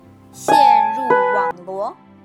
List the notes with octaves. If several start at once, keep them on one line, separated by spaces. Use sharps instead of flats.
G#5 A5
B4